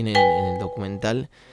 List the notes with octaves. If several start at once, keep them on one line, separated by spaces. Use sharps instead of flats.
B4 G5 G#5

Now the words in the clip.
en, el documental,